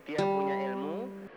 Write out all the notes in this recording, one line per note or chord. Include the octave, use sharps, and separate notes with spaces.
G3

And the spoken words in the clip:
dia punya ilmu